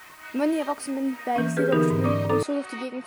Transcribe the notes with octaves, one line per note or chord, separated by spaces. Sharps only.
E3 A#3 C#4
G4 G#4 B4 F6 G6
D3 E3 B3 D#4 G4 A#4
G#2
C#4 D5 D6 D#6
D#4 A4 A#5 D6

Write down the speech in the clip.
Und wenn ich erwachsen bin, werde ich das Lied abspielen und so durch die Gegend